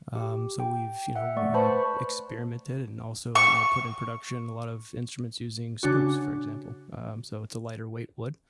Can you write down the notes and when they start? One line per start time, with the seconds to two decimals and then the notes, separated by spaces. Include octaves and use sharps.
0.16 G4
0.60 G5
1.15 E5 F#5
1.36 A3 D5 C#6
1.54 B4 C5 A5 B5 C#6
3.35 C#6
5.83 C#3 D4 F#4